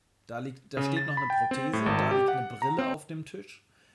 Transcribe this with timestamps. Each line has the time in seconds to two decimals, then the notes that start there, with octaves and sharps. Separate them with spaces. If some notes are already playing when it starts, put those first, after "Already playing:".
0.77 C#3
0.97 A6
1.17 B5
1.30 G5
1.51 C4
1.73 A2
1.86 G#1
2.11 G4
2.28 F#5
2.62 A#5
2.78 C4